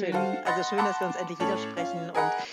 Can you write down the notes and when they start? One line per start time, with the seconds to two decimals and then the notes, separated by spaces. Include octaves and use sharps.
0.12 F#4 A4 C5 F5
0.46 D#5 F#5 B5 C6 A6 A#6
0.78 F#5 A5 B5 C6 D6
1.40 A2 C#4 A4 C#5 F#7
1.77 C#4 F4
2.15 G#4 A#4 D#5 F#5 B5